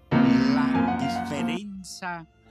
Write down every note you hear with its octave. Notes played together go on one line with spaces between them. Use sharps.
C#2 C3 F3 A#3
F#2 F3 A#3 G#5
F#5
F5
F#5
F3 A#3